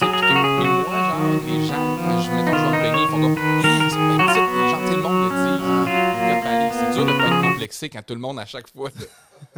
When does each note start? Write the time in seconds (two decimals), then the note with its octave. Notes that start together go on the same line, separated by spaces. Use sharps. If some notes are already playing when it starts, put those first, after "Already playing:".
0.02 F#3 G#4
0.13 G#4
0.23 A#4
0.30 C#3
0.36 F#4
0.44 G#4
0.58 F#3
0.64 F#4
0.85 F#3
1.13 D#3
1.41 D#3
1.69 B3
1.97 F3
2.24 B3
2.47 D#4
2.53 D#3 F4
2.73 D#4
2.80 D#3
2.94 C#5
3.09 D#3
3.37 D#3 B4
3.64 D#3 A#4
3.80 A#4
3.91 D#3 G#4
4.19 F#3 F#4
4.28 F4
4.35 F#4
4.48 B3
4.75 F#3
5.03 F#3
5.31 C#4
5.59 F#3
5.86 F#3 F4
6.14 A#3
6.42 A#3
6.71 B3
6.98 C#3
7.08 B4
7.20 A#4
7.26 F3
7.32 G#4
7.43 F#4